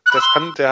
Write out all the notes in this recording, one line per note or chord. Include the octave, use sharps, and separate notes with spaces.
F#6
B5
E6
C6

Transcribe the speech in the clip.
das kann, der